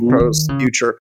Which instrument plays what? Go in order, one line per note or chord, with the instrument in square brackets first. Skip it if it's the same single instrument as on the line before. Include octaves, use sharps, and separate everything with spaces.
[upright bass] D#3
C#3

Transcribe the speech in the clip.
controls the future,